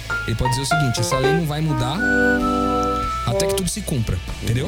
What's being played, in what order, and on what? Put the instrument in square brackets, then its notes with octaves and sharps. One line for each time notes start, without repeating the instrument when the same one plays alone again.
[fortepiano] F6
A#5
F5
F3
C5
G4
[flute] D#4
[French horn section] G2 B3 [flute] F#6
[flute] E6
[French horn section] G3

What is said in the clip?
ele pode dizer o seguinte: essa lei não vai mudar até que tudo se cumpra, entendeu?